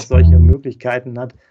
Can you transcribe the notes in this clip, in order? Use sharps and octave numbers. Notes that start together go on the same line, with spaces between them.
E2 C3 E3